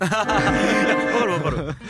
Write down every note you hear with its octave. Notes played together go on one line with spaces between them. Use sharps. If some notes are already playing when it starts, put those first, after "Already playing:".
D#3 B3 D4 G4 A4 C5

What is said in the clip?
わかるわかる。